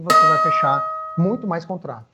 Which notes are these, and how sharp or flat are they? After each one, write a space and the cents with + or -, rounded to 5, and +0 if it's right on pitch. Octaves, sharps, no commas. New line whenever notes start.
D#5 +30